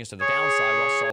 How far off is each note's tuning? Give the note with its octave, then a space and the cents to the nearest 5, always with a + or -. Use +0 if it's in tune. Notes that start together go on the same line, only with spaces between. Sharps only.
G#4 +0 C#5 +0